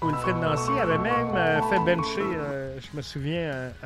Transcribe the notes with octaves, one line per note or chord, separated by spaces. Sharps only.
B2 B5
E6
B2 C#6
A3 E6
C#6
A3 C#6
E6
B2 C#6
B2 C#6
A3 F#5
A3 A5
B5
A5
C#3 B5
A3 C#6
E3 E6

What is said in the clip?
Wilfred Nancy avait même fait bencher, je me souviens,